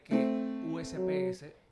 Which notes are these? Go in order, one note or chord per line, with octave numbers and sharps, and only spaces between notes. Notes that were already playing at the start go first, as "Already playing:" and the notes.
A3 C4
F#3